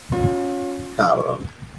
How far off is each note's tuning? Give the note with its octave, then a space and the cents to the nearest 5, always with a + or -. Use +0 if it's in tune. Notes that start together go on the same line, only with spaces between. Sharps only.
C#4 +5 F4 +40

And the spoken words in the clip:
Cabrón.